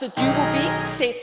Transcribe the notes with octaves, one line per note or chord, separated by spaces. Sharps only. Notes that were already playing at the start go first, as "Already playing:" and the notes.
B1 D#3 G#4 A#4 D#5 G5